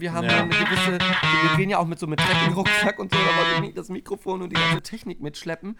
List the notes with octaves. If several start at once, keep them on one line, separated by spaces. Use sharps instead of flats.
G#3
G#3
F#3
F#3
D#3
E3
F#3
E3
G#3
E3
E3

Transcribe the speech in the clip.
Wir haben Mhm. Ja. nur eine gewisse, wir gehen ja auch mit so mit Trekking-Rucksack und so, da wollte ich nicht das Mikrofon und die ganze Technik mitschleppen.